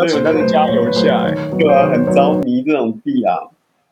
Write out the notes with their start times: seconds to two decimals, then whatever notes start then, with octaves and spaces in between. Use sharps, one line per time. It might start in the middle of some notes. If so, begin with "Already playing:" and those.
0.13 A#2 C5
0.31 B4
0.40 F#3 A3 C5
0.68 A#2 C#5
0.87 B4
0.96 F#3 A3 C5
1.24 D#3 C#5
1.51 F#3 B3 D#4
1.69 C5
1.79 D#3 C#5
2.07 F#3 B3 D#4 C#5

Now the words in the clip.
要请大家加油一下哎、对啊，很着迷这种币啊。